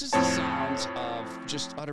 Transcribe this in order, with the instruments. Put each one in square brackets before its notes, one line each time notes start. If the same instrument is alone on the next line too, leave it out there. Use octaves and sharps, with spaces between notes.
[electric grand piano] F2 A2 C4 C#5 A5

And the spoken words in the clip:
is the sound of just utter